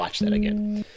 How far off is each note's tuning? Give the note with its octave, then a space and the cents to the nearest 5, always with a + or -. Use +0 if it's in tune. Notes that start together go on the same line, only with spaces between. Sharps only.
G#3 +15